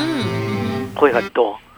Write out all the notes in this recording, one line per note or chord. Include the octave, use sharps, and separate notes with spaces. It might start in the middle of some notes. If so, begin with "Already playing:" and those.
Already playing: C3
A2
G2
G3